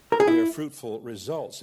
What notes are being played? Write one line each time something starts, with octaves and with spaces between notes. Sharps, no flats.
A#4
G#4
E4